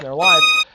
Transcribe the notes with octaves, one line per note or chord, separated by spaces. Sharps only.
D#6